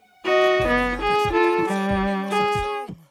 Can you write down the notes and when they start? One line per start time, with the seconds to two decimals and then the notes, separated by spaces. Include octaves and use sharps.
0.25 F#4 D#5
0.68 B3
1.02 G#4
1.32 F4 A4
1.66 G3
2.31 G#4